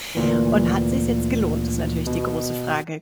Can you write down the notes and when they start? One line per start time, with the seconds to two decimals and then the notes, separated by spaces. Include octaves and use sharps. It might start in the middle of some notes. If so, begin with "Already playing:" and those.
0.15 D2 A#2 E3
2.07 B2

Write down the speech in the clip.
Und hat sich jetzt gelohnt, ist natürlich die große Frage.